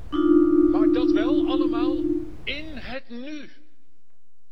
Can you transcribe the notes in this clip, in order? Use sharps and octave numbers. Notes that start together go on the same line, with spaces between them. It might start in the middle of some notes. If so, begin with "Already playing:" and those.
D4 D#4 F4